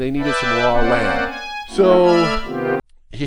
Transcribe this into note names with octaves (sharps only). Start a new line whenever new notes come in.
B4 D5 E5 G5 A5 B5
A#3 C4 C#4 C5 D5 F#5
G#5
A3 A#3 C#4 E4 F#4
A3 D5 E5 B5 F6 G#6
C3 D#3 B3 C4 F4 G4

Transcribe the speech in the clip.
they needed some raw land. So he